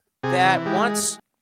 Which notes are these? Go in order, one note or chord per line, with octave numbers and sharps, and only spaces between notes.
C3 G#4
E3
G#3 G4